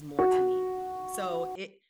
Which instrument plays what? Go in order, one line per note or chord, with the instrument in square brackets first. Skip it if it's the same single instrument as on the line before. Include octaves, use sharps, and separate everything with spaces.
[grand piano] F#4